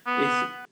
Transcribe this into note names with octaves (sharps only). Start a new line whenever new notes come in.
B3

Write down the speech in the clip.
Es